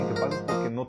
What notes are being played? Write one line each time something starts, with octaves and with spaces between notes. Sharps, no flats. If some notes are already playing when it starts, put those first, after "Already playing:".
Already playing: G#2 F3 A#3
A#4
C5
F3 A#3 D#5